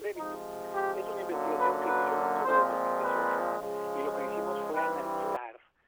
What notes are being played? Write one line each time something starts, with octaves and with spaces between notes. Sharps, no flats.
C3 F3 G#3 D#4
G4
F#2 D3 F#3 A#3
B4
B4
A#2 F3 G#3 C4 C5
B4
C#3 F3 G#3
C5
G2 E3 G3 C4 B4